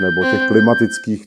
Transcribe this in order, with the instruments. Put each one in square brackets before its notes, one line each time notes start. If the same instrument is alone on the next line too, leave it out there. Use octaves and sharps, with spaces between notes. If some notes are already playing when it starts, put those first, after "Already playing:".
Already playing: [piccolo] G6
[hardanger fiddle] C4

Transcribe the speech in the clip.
nebo těch klimatických